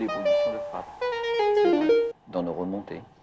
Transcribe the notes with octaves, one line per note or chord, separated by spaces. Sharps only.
D#5
D5
B4
A#4
A#4
A#4
G#4
G#4
F4
D4
D#4
A#4